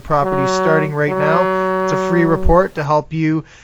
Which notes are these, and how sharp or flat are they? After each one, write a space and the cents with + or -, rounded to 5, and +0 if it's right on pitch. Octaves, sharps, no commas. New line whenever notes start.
F#3 +20
F#3 +30